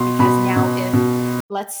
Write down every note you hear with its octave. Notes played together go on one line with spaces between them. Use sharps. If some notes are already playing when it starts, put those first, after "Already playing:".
Already playing: B2 C6
B2 B5
B2
B2